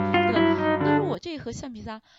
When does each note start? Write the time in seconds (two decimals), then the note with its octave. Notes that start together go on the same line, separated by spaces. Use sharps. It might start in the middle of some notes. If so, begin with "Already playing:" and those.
Already playing: G2 F#3
0.14 F4
0.36 F#3 E4
0.58 D#4
0.80 D3 D4